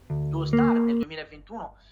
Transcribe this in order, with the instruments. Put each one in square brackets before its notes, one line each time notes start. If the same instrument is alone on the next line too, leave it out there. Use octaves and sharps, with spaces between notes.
[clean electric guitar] D2
A#3